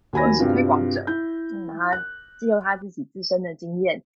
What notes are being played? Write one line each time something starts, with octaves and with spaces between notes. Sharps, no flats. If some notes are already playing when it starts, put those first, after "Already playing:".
D#2 F#4 G#5 B5 A#6
G2 C3 G3 F4 F#4
E4 G6
F#6